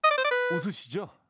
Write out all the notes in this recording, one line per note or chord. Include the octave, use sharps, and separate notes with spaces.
D#5
D5
C5
D5
B4